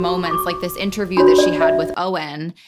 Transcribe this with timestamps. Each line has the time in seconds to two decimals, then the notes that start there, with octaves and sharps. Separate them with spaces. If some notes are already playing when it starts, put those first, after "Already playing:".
Already playing: F#4 A4 C#5
0.09 C#6
0.26 C#6
0.31 D6
1.17 D4 F#4 C#5 B5
1.38 D5
1.61 E5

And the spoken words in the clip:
moments like this interview that she had with owen